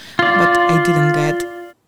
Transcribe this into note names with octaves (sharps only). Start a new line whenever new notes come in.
F4 D5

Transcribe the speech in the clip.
but I didn't get